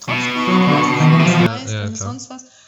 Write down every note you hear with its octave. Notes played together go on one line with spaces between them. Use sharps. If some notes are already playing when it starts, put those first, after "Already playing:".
B2
F#3
D3
D#3
E3
C3
B2 F3